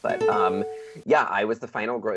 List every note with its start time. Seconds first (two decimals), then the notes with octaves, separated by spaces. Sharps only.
0.09 F#4
0.21 A4
0.32 F#5